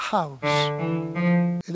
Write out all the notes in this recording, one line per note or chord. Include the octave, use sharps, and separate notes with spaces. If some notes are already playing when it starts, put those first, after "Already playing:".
D3
E3
F3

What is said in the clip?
Haus. Und